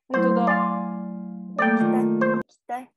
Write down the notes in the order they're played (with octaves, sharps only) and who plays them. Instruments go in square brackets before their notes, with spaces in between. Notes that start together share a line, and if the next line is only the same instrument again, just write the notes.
[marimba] F#3 A3 E4 [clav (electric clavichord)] C5
[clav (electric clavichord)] D5 [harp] F5 G#5 C6
[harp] A3 A#3 [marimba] A4 [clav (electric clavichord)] D5 G5
[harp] D#3 [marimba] A3 F4
[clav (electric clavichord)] C5